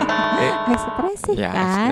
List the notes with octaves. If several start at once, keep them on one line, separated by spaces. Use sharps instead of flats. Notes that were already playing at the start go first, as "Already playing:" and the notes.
Already playing: G2 D#3 G#3
A3